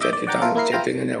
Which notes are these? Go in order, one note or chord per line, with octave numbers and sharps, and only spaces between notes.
D#5 E5 D6 G6
D5
D5 F#5 G5 A#5 D6
E4 F4 A4 A#4
A#3 E4 A#4 C7
E4 F4 G5 A#5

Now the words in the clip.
chatting chattingannya